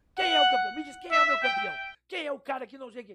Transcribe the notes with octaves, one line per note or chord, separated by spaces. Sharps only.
F#5
E5
G5